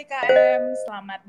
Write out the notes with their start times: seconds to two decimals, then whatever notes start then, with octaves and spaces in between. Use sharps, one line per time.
0.23 F5
0.29 C5
0.36 D#5